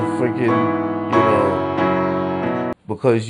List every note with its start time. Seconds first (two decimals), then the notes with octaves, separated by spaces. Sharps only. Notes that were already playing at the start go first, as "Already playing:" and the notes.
Already playing: G#2 E3 B3 E4 B5
0.48 G#2 E3 B3 E4 C#6
1.12 F#2 C#3 F#3 C#4 E4 C#6
1.77 F#2 C#3 F#3 C#4 E4
2.42 B2 F#3 E4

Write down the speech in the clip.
freaking, you know, because